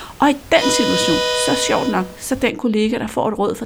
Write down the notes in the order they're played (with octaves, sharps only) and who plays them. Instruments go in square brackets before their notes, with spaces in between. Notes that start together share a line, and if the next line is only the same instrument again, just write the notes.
[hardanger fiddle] B4 D#5